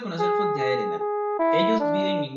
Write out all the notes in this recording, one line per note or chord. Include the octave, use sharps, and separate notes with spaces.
G#4
G#4
G#4
E4
D4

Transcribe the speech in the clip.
con los elfos de Aerenal? Ellos viven en